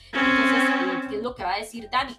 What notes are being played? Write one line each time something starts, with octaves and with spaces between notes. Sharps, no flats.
C4 C#4